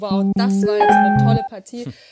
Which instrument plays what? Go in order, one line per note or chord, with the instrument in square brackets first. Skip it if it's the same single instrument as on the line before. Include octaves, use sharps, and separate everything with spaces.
[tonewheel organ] G3
G3
G#4
[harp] G#5
[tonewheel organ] G#3 [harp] G5
[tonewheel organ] C3